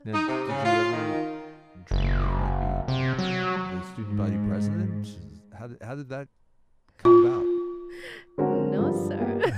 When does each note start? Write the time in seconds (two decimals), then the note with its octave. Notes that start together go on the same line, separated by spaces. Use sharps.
0.14 D#4
0.27 C3
0.48 C#3
0.64 F4
0.92 D#3
1.91 F#1
2.88 C3
3.19 F#3
4.03 G#2
7.05 F4
8.38 D3 G#3 C4 C#4 F#4 A#4
8.78 G2 F3 G3
9.20 A#3 B3 G4